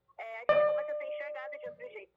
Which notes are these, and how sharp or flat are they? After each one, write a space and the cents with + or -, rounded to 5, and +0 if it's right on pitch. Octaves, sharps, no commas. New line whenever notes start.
D5 +35